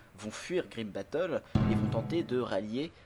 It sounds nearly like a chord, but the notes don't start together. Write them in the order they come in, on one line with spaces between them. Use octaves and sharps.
G#2 E3 B2 D3